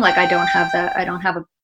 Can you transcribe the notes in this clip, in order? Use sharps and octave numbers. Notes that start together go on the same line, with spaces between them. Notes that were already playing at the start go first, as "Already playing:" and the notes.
G5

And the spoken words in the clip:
Like I don't have the, I don't have a